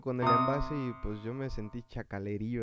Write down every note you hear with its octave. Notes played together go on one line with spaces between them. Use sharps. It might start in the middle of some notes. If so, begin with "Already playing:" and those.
C3 D#6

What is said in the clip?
con el envase y pues yo me sentí chacalerillo,